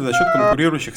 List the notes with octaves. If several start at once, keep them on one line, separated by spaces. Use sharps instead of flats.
F5
E5
G#3 D#5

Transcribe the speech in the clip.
за счет конкурирующих